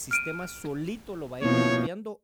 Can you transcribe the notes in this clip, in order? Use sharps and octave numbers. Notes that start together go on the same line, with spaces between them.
F6 D7 D#7
B2 F3 A#3 C4 E4 C#5